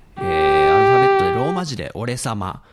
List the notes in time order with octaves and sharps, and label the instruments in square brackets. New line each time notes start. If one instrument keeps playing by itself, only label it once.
[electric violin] G4